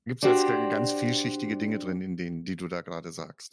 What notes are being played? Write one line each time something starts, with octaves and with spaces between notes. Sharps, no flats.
D4 F#4 G4 C5 D5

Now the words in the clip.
Gibt es jetzt ganz vielschichtige Dinge drin in denen, die du da gerade sagst.